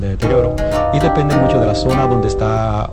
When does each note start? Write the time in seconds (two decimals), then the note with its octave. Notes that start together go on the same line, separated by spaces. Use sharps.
0.22 B2 D#3 C#4
0.58 G#3
0.71 D#4 F4 F#4 A4 D5
1.00 D4 E4 G4
1.30 C3 D#3 F3 D#4 A#4 D5
1.89 G3 B3 G4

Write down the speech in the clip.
de deterioro y depende mucho de la zona donde está